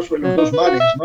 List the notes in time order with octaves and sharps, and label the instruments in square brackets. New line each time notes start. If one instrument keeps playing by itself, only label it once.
[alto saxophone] F#3
D#4
B4
F#4
E5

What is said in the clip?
sobre los dos mares, ¿no?